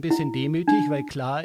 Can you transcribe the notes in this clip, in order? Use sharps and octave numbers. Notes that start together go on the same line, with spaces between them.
E4
D4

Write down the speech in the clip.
bisschen demütig, weil klar